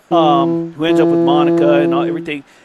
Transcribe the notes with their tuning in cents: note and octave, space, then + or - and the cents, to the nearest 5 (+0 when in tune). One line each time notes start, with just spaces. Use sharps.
E3 +25
E3 +40